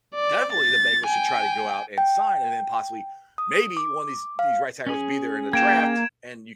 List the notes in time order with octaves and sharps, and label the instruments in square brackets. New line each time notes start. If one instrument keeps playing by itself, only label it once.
[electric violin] D5
A6
G5 G#5
[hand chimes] G5
D#6
D6
F5
[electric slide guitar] C#4 G#4
[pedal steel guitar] A#3 [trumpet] G5 [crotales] G#6 D7 E7